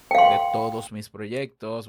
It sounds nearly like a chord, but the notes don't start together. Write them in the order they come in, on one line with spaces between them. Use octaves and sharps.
G5 F5 C6